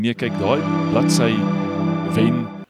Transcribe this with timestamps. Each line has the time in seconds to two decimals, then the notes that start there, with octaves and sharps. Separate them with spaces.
0.11 G2 E3 D4 D6